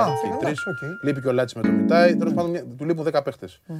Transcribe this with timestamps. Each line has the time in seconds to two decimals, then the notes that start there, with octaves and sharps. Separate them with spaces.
0.07 A4 G5 A#5
0.58 F6
1.64 G3 A3 C#4 E4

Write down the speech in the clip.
Α, και οι φύγανε, τρεις. εντάξει, οκ. Λείπει και ο Λάτσι με το Μιτάι. Τέλος πάντων, μια- του λείπουν 10 παίχτες.